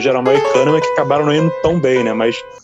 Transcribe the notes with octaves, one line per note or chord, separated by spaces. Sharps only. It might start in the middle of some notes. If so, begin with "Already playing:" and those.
Already playing: F#4
G#4
A4
C#5
B4
B4
B4
C5
B4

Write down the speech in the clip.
Jeromel e Kahneman, que acabaram não indo tão bem, né, mas